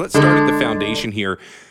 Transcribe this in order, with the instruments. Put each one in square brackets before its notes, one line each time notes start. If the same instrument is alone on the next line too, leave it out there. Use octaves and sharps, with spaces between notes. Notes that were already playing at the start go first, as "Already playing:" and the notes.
[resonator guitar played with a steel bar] D3 G#3 D4 A4